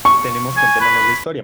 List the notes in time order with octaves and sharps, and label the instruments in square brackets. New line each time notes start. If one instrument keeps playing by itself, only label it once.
[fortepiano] C#6
[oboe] G#5
B4